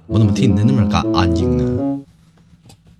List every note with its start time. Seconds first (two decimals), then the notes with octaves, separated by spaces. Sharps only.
0.09 A2
0.22 G#2
0.36 G2
0.48 G#2
1.02 A2
1.39 B2
1.77 C#3